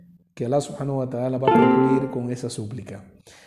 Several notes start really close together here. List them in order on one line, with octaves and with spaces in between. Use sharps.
A4 F4 A#3 G4 C4